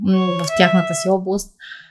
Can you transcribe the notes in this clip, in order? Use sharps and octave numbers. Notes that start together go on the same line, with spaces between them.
C#5
E5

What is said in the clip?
в тяхната си област,